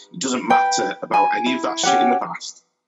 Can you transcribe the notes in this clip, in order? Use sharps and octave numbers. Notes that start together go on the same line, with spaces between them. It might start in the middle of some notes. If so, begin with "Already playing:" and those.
B4 G5
G#5
E4
C#4 G4 F#5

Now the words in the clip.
It doesn't matter about any of that shit in the past.